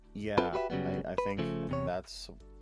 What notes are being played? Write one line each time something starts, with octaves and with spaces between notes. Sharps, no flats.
C4 F4 A4 B4
F#4 G4 B4 C5 E5
F#2 C#3 F#3 G3 B3
B4
C#3 F3 A3
E2 C3 C#5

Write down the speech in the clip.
Yeah, I, I think that's.